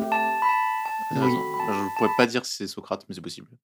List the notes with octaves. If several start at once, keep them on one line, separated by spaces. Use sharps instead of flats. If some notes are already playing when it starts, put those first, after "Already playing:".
Already playing: A3 C4 G4
A5
B5
A5
A5
C4 F#4 A4 B5
B5
A5
A5
B5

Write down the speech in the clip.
Intéressant. Bah, Je pourrais pas dire si c'est Socrate, mais c'est possible.